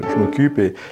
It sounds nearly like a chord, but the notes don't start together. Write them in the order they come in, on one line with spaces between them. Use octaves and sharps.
A4 C#4 D4 G#3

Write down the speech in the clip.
m'occupe, et